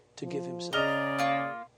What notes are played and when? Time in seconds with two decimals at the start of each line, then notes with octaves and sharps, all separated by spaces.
0.23 F3
0.73 C#3 G#4 D5 D#5 A#5 F6 G7
1.19 A#3 F4 C#6